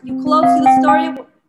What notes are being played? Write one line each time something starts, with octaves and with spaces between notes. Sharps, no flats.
C4
C4
C4 F5
C4
G5
C4
G#5
C4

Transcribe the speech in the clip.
You close the story